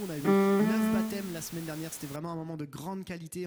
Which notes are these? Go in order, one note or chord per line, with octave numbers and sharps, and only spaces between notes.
G3
A3